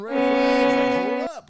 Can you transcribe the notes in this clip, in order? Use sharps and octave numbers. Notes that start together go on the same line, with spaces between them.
B3 C#4